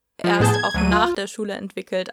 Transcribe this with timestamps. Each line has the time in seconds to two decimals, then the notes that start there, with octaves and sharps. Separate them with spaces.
0.24 F3
0.40 A2 B3 G#4 A5 G6
0.54 G#6
0.74 D2 F#3 D#7
0.92 F4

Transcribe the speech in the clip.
erst auch nach der Schule entwickelt.